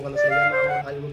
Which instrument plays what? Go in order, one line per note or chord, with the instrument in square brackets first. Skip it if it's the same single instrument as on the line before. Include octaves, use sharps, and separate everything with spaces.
[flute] D5
F5
C5
F#5